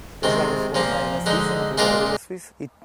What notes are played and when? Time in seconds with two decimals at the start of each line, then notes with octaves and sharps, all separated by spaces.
0.23 C3 D#3 G#3
0.75 A#2 F3 A#3
1.26 D3 G#3 D#4
1.78 A#2 G#3 D4 F4 A#4